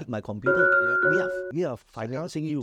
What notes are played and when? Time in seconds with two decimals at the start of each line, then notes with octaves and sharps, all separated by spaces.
0.46 F#4 C#5 F6
0.59 F#6
0.72 F6
1.02 F#4 C#5 F#6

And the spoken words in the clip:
took my computer. Yeah. We are we are financing you.